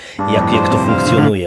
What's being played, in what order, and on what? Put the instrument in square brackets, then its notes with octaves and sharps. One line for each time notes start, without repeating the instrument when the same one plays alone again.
[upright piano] G2 [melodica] D4
[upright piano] F2 A2
[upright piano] G2 [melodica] C5
[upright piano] G2 C3
[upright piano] A2 D3 [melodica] F5
[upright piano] G2 C3